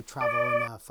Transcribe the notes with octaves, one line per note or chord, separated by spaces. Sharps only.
D5